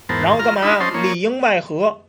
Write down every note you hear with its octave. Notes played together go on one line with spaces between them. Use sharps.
E2 G#2 B3 A#4 C5 A5
G#2 D#3
F4 A#5 F6
D4 D#4 F4 B5 E6
C#4 C5 D#5 A5 C6
A#3 C#5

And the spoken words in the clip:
然后干嘛呀？里应外合。